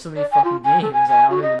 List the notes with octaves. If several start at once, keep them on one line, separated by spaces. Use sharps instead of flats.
D5
G#5
F4
G#5
A4
G#5
G#5
F#4
D#5